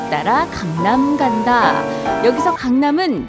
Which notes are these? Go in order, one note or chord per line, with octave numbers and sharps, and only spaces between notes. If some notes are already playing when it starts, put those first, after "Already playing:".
Already playing: C#3 E3 A#3 G5
F#2 E3 G3
B2 A#3 C#4 B5
B2 F#3 A#3 A#5
D3 A#3 C#4 E4 G5
C#3 G3 A#3 E4 G5
B5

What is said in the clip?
따라 강남 간다. 여기서 강남은